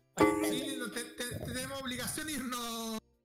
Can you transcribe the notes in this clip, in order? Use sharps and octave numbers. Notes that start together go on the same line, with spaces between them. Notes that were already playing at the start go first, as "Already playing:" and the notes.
D#4 E4 G#4 C5 F#5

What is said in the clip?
Ya está Sí, bien. no, te- te- tenemos obligación de irnos.